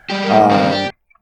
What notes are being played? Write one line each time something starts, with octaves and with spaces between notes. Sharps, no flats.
G3 G#3 G4
A#4
D#3 G3 C4
G4 D5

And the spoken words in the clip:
Mhm. um,